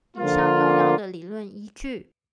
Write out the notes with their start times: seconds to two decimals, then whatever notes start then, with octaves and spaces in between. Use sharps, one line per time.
0.17 D3 F3 A#3 F4